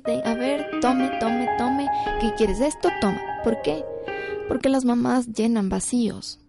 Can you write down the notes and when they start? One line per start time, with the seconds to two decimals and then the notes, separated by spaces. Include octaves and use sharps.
0.05 D#5
0.26 G4
0.46 G#4
0.59 G4
0.73 D#4
0.86 C#4 F5
1.00 G4
1.13 G4
1.27 G#4 G5
1.47 G#5
1.67 G#5
1.87 G#5
2.07 G#4 G#5
2.47 A#5
2.87 G4 G#5
3.07 A#5
3.28 G#5
3.38 D#5
3.48 C#5
3.58 C5
3.67 A#4
4.08 G4 G#4
4.28 G#4